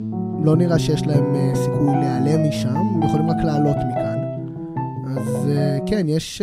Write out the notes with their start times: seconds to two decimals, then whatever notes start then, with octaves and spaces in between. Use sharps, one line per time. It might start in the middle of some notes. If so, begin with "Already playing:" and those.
Already playing: A2
0.12 F#3
0.33 F#3
0.53 C3
0.73 C3
0.93 F#3
1.14 C3 B4
1.34 F#3
1.54 C3 B4
1.74 C3
1.88 G5
1.94 E3 F#5
2.14 A2
2.34 E3 D#5
2.54 A2
2.75 A2 A5
2.95 E3
3.02 G5
3.15 A2
3.28 F#5
3.35 E3
3.55 E3 F#5
3.67 E5
3.75 C3 F#5
3.91 F#5
3.96 E3 E5
4.16 C3
4.36 E3
4.56 E3
4.76 C3 A5
4.96 C3
5.16 A2 C5
5.27 B4
5.35 F#3 C5
5.57 F#3 D#5
5.78 F#3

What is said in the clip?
לא נראה שיש להם uh, סיכוי להיעלם משם, הם יכולים רק לעלות מכאן. אז uh, כן, יש...